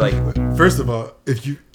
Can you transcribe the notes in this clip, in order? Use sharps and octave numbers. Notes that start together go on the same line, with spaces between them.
C#3
B1 B2
B1 B2